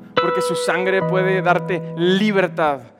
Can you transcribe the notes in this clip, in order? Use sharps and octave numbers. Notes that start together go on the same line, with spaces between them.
B4 E6
E3 D#5 B5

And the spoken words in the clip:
porque su sangre puede darte libertad